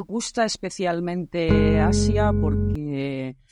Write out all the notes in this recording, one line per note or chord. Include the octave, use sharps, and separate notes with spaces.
F#1 G#3